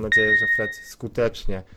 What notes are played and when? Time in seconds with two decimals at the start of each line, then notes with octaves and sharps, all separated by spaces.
0.12 A#6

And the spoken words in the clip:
nadzieję, że Fred skutecznie